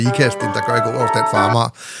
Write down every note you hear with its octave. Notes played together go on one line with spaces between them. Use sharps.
G3
B5
D4 C#5
E5
A4 A#5
D4 F#4 E5 F#5